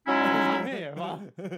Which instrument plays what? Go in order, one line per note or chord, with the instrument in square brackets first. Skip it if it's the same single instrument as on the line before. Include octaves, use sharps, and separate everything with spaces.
[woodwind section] F#3 G#3 C#4 D#4 E4